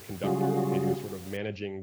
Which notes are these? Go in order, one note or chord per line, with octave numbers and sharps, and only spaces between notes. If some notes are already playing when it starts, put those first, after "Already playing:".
C#3 F#3 G3 F4 F#4 G#4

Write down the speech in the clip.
conductor, and you're sort of managing